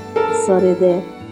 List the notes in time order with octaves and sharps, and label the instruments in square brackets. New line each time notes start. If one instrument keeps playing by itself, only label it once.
[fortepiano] A4 A#4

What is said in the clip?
それで、